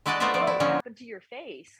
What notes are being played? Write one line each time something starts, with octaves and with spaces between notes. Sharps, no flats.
G#3 E4 F#4 D5 D#5 A5
A3 B3 F4 C5 D5 E5
F3 D5
E4
D3 F3 C#4 D#4